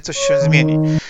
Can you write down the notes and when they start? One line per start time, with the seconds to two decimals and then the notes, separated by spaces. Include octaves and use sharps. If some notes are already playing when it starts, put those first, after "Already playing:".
0.15 C#5
0.41 D#3